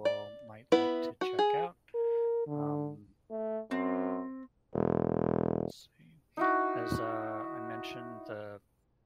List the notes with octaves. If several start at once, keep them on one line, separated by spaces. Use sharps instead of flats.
D5
B3 E4 B4
F#4
G#4
A#4
D3
A3
F#2 C4
E1
D#4 E4 F#4